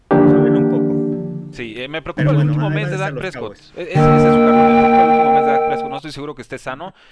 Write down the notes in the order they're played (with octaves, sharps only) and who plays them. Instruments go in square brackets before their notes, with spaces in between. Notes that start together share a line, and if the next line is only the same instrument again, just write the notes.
[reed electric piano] D3 D#3 F3 A#3 D4 G4
[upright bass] D3 D#4
[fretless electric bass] D3 [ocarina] A#3 [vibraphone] A#4 D#5 E6 [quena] G5